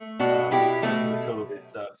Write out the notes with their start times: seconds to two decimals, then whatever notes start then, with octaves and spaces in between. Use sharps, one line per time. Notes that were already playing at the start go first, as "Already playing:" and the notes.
Already playing: A3
0.19 B2 D4 F#4
0.51 B2 E4 G4
0.82 B2 A3